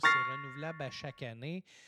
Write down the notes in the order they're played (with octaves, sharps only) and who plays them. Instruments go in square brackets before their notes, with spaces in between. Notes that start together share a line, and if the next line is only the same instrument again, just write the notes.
[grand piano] C#6 F6 A6 A#6 C7